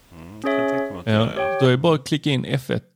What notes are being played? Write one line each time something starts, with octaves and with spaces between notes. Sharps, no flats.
C#4 G#4 C#5 E5
G4 C#5 G5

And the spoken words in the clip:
Mm, kan tänka mig att ja, ja. Då är det bara att klicka in F1